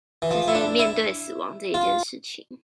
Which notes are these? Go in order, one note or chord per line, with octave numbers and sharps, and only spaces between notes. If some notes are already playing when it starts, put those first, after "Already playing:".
E3
F3
E4
D4
E4
F4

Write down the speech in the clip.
就是面对死亡这一件事情。